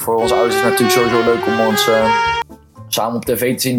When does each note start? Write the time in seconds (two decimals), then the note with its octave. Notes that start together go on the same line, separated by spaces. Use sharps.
0.20 F#4
0.50 G4
0.81 F#4
1.11 F4
1.42 G4
1.73 G#4
2.03 A#4